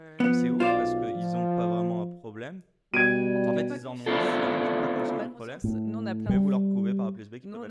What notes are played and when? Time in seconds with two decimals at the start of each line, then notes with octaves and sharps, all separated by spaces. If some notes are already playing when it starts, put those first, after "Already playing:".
0.20 F3 B3
0.60 B1 F4 C5 D5
1.15 F3
2.94 B2 G3 G#6 D7 D#7
4.06 B3 C4 D4 E4 F4 A4
5.64 A2
6.29 G3